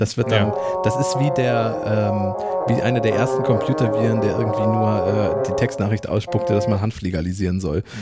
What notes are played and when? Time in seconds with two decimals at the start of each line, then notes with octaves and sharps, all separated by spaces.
0.22 C3
0.37 G#3
0.53 F#3
1.13 F3
1.44 C#3
1.58 D#3
1.74 F3
2.04 F#3
2.19 F#3
2.34 G#3
2.49 F#3
2.60 D#3
2.64 F3
2.95 C#3
3.10 C3
3.25 C3
3.40 C#3
3.54 D#3
3.70 D#3
3.85 C#3
4.00 C3
4.15 C3
4.31 D#3
4.45 F#3
4.60 F#3
4.76 F#3
4.91 C#3
5.05 C3
5.22 C#3
5.36 C3
5.47 C#3
6.27 F3